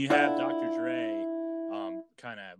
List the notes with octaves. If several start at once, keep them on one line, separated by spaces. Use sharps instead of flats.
D4 E4 F4 A4 D5 F#5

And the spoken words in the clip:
you have Dr. Dre um, kind of